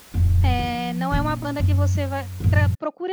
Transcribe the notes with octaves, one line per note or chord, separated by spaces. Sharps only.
D1 F2
F3
A#2 C#4
F#2
A1 F#2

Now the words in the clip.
É, não é uma banda que você vai. procure